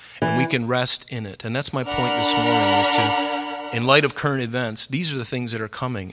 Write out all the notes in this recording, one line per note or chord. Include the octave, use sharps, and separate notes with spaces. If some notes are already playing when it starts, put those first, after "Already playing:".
E3
D4 A#4 F#5 B5 F6